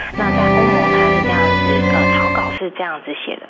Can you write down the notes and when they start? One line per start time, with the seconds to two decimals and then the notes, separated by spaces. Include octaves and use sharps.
0.15 E2 C3 G3 B3 D4 G4
1.27 F#2 F#3 B3 D4 B4
1.83 C5